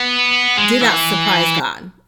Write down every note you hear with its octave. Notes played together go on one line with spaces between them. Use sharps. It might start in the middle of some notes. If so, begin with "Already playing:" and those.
Already playing: B3
G#3
E3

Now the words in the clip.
did not surprise God.